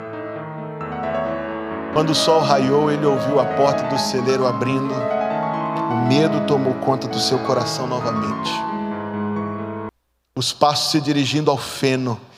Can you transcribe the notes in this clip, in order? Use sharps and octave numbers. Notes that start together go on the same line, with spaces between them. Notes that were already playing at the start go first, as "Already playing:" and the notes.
Already playing: A2 E3 A3 E6
D#4
D#3
A3
E2 E6
F#5
E2 E5
C#5
E3
A3
F#2
C#4
E3 D#5
G#3
F#2
C4
D#3 D#5
C#5
A3 E5
F#5
F#2 D#5
E5
D#4 G#5
A5
G#3 G#5
G#5
D#4 C#6
E6
C#3 C6
C#3
A3 D#5
E5
C#4 F#5
G#5
D#3 A5
C#6
E4 C6
C#6
E3 A5
F#5
G#3
E5
G#2 D#5
C#4
E3
A3
A2 F#5
A2 G#5
C#6
D#3
A3
F#2 D#6
C#6
F#2
C6
E3 A5
G#3
G#2
G#2
E3 C#6
A3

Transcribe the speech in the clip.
Quando o sol raiou, ele ouviu a porta do celeiro abrindo o medo tomou conta do seu coração novamente. Os passos se dirigindo ao feno,